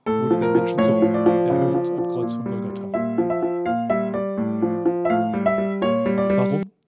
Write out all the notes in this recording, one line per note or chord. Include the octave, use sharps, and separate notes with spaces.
A2 A4
F3
A#4
F3
A2 C#5
F3
D5
F3
C#3
F3
F3
A#2
G3
G3
A#2 E5
F3
E5
F3
A#2 F5
G3 E5
G3 D5
A2
F3
F3
E5
A2 F5
G3
E5
G3
A#2 C#5
G3
D5
G3